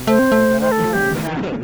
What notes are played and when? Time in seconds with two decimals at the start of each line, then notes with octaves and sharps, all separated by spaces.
0.07 A3 C5
0.19 C4
0.32 A3
0.61 C5
0.72 A4
0.93 G4